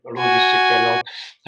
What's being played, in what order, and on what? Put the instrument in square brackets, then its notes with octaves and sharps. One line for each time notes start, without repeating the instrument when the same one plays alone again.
[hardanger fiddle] F#4 G#5